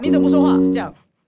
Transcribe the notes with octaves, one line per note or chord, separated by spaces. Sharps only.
F#2